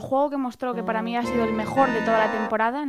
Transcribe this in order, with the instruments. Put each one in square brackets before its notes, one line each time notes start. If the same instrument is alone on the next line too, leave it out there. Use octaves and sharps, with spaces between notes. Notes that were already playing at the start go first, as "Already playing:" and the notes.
[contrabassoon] F#3
[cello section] D#2 A3 C5 [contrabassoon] A#2 [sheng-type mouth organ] A4
[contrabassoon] F2 [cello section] A3 D#4 [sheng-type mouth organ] B4 A5 A#5
[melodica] A#3 C4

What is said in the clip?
juego que mostró, que para mí ha sido el mejor de toda la temporada, en